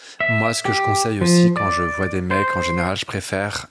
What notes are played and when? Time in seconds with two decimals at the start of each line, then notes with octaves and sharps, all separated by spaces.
0.20 E5
0.65 G4
1.21 F3
1.57 D5
2.31 C5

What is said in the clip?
Moi ce que je conseille aussi quand je vois des mecs en général je préfère